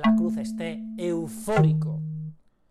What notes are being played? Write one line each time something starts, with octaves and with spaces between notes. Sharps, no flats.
A3
D#3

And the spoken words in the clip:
la cruz esté eufórico,